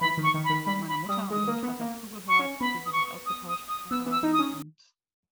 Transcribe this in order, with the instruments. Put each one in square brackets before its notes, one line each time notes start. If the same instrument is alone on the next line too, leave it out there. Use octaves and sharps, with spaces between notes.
[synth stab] E3 [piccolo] B5
[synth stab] D#3
[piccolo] C#6
[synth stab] D#3
[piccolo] B5
[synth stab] D#3
[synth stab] G3 [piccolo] B5
[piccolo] B5
[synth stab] G3 [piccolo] D#6
[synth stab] G#3 [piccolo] D#6
[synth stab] A#3
B3
A#3
[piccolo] C#6
[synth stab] C#4
[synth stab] B3 [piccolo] B5
[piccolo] D#6
C#6
D#6
D#6
D#6
[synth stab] B3 [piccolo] E6
[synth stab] B3
[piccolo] E6
[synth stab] D#4
[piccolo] D#6
[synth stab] C#4